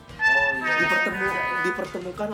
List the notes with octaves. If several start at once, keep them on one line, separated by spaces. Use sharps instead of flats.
A5
D#4
B3